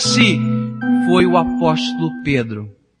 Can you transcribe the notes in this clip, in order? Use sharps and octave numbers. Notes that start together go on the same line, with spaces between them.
B2 A3 B4 E6
B3 G5 G6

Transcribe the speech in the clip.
si, foi o apóstolo Pedro.